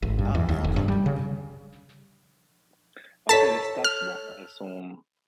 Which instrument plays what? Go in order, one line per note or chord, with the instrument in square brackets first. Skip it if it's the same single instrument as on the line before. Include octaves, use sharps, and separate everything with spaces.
[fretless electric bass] G#1
G2
E2
D#2
F1
G2
G3
C#3
[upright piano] A4 C#5 [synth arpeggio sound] A5 B6
[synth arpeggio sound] F6